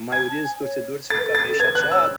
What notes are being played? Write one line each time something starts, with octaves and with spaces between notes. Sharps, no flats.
G#5 G#6
A5
G#5
C#5
A4 A6
B4
A4
A6
A4
B4 G#6
B4 F#6
C#5 E6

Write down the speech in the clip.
maioria dos torcedores ficar meio chateado,